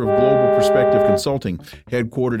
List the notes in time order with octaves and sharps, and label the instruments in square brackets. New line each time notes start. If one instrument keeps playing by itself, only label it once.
[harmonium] G#3 G4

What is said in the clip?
of Global Perspective Consulting, headquartered